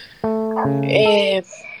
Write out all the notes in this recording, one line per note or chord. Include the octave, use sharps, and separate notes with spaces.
A3
C#3
A4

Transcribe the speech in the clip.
Eh,